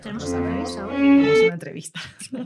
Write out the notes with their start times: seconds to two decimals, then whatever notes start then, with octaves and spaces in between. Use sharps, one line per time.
0.16 F2
0.90 C#4
1.20 A4